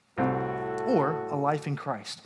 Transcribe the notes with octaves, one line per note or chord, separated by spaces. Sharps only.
C2 A2 C4 F#4 A4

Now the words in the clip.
or a life in Christ.